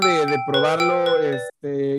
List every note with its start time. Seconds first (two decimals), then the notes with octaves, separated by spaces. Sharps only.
0.02 G5 E6
0.28 G5
0.54 B4
0.80 G5 E6
1.06 B4
1.33 D5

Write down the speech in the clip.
de, de probarlo este,